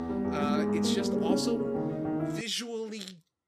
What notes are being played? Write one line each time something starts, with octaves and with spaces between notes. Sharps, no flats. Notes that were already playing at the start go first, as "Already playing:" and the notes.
Already playing: E2
G3
E2
G#2
G#3
G#2
A#3
G3
C#3
C#4
A#3
C#3
D#3
D#4
D#3
E4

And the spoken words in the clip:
Uh, it's just also visually